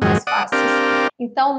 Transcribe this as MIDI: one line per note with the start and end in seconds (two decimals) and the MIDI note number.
0.02 0.18 41
0.02 0.18 44
0.02 0.18 51
0.02 0.18 54
0.02 0.18 56
0.27 0.43 74
0.27 0.43 78
0.27 0.43 87
0.52 1.08 60
0.52 1.08 62
0.52 1.08 67
0.52 1.08 70
0.52 1.08 74
0.52 1.08 77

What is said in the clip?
mais fáceis. Então,